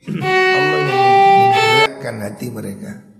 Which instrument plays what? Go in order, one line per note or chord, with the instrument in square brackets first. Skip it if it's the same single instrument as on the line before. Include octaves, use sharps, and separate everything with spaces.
[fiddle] F#4
G4
A4